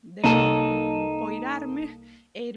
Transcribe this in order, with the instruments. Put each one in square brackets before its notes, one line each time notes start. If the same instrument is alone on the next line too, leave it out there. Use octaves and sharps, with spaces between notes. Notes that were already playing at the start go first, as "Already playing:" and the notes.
[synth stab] C2 A#3 [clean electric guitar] D#4 A4